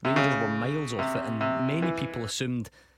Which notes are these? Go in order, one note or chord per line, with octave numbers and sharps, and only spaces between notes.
C3
C#3
C3
C3
E3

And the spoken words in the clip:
Rangers were miles off it, and many people assumed